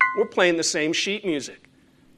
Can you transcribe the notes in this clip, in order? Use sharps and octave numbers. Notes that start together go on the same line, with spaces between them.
C6 F#6 B6 C7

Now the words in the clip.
We're playing the same sheet music.